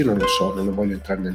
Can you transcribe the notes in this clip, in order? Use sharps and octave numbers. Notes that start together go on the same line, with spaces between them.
B4 C6